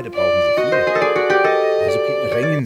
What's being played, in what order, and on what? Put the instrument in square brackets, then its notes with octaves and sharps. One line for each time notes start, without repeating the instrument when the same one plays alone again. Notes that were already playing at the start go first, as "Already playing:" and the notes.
Already playing: [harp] F4
[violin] D5
[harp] F#4 [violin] D#5
[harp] C5
G#4
A4
[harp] G#4 [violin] D5
[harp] F#4
G4
[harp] A4 [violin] D#5
[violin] D5
[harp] C#5
D5